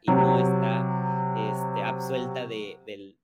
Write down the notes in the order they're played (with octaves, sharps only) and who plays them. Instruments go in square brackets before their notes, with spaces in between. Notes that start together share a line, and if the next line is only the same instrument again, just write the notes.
[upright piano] C3 F#3